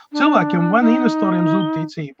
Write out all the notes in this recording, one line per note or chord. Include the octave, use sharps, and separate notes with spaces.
D4
D#4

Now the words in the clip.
cilvēkiem vai nu investoriem zūd ticība,